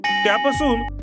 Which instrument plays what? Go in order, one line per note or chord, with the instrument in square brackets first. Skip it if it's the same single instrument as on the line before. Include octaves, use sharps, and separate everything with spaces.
[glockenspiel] G#5 A#6 C#7 F#7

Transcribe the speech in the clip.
त्यापासून